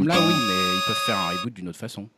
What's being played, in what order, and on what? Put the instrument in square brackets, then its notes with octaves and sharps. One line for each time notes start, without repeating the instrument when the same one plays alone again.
[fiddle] C#5 D#6